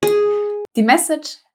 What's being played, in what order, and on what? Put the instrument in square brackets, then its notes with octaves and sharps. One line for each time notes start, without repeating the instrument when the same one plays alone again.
[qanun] G#4